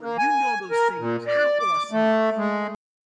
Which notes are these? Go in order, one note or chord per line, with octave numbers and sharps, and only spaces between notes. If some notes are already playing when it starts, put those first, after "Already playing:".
A#3
G#5
A#4
A#2
D5
D6
A3
G#3